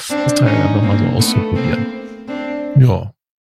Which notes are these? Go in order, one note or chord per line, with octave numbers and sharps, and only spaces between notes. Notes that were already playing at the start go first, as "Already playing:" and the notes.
C4 D4
C#4 D#4
A#3 C4
A3 B3
A#3 C4
C4 D4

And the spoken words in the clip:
das Teil einfach mal so auszuprobieren. Ja,